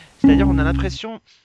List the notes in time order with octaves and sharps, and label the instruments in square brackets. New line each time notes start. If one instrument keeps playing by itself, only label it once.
[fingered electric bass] C2 C#4